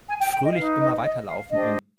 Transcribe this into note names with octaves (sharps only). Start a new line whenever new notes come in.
G#5
G5
G5
D#5
D#4 B4 F5
D#5
D#5
F5
D4 G4 C5 D#5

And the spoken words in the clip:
fröhlich immer weiterlaufen und